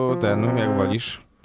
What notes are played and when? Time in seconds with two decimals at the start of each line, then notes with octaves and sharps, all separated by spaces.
0.09 F3
0.27 C3
0.47 C3
0.65 C4